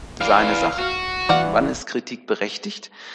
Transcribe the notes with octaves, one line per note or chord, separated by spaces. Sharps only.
E3 D5 F5
F#4
E3 D5 F5 F#5